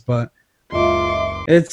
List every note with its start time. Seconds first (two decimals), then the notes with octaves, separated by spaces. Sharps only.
0.72 F#1 C#2 F4 D#5 E5 C6 D6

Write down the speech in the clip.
but it